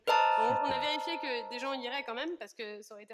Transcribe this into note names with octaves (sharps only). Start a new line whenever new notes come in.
B4 C5 D#5 A5 A#5